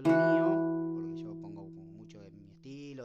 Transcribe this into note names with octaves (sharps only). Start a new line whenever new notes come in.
E3 F#4